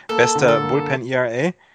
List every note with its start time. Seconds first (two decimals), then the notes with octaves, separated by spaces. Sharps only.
0.09 A#3 A4
0.35 D3
0.48 A4
0.61 A#3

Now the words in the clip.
Bester Bullpen ERA.